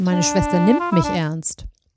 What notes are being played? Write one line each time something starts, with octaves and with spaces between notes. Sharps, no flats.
D4
F4
E4
D4